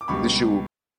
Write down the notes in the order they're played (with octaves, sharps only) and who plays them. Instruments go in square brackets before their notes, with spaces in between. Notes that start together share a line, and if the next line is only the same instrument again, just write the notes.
[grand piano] D6
C#2 B2 G3 B5 C#6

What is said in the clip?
זה שהוא